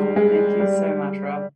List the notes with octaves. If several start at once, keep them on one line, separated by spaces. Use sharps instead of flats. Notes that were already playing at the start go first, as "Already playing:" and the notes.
Already playing: G3 G#3
G#3
G3